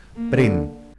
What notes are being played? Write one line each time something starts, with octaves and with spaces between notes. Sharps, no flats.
A#3
D3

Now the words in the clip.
πριν